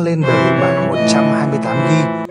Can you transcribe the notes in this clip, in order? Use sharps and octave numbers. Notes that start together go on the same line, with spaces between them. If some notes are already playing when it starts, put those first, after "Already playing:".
C3 E3 C5
C#5
A2 E3 D#5
A2 E3 C5